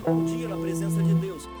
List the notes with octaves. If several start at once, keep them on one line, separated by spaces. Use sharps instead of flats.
E3